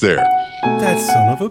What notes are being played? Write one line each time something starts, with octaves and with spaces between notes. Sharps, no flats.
F#5
B2 A3 G#5
G#5
F#5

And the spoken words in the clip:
there. That son of a